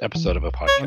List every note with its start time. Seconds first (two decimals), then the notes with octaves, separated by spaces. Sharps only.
0.15 E3
0.28 B1
0.67 C#5